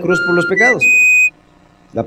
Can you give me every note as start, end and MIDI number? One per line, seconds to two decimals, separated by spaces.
0.10 0.50 89
0.56 0.72 95
0.81 1.26 99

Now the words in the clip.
cruz por los pecados. La